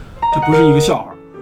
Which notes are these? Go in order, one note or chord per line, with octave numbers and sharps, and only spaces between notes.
A#5
D#5
F#5
A#4